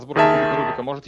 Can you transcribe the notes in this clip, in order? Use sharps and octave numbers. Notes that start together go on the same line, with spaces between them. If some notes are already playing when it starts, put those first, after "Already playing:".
D#2 D#3 G#4 A#4 E5 A5